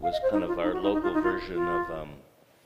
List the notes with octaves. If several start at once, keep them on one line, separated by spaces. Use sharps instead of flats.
F5
D#5
C5
D#4
F4
D#4
F#4
D#4
D#4
F4
D#4
F4
F4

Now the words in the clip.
was kind of our local version of um,